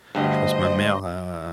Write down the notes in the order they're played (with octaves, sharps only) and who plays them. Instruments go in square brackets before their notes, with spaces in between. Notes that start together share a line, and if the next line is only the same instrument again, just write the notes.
[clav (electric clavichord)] D2 G2 [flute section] C5 [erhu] D#5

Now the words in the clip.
Je pense que ma mère